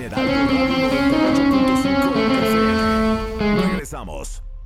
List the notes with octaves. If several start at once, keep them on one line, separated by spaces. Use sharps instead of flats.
C4
C#4
C4
C4
C#4
D#4
C4
C#4
C4
C#4
A3
C4
A3
G#3
F#3